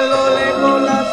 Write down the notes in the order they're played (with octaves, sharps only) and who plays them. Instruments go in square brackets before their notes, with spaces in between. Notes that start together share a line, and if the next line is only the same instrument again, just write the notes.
[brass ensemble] E2 G2 B2
[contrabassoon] C#2 [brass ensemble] F5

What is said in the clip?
lo lejos las